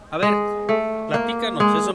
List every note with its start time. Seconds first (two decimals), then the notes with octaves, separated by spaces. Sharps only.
0.23 G#3
0.69 A3
1.14 A#3
1.60 G#3